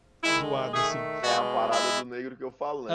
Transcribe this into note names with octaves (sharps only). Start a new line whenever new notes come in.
D#3 G#3 E4
D#3 A3 G#4
B2 G#3 F#4
G#3 E4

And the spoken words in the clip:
zoada, assim. É a parada do negro que eu falo, né?